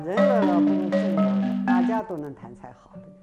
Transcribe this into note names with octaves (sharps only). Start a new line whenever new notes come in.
G3 D5
D4
G3
G3 C#5
G3
B3
B3